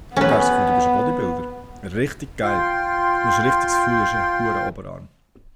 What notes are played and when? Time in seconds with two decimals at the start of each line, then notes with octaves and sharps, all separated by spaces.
0.17 B3 C#4 B4
2.42 F4 G5 C6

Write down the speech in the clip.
Da hast du das Gefühl, du bist ein Bodybuilder. Richtig geil. Du hast ein richtiges Gefühl, du hast einen hohen Oberarm.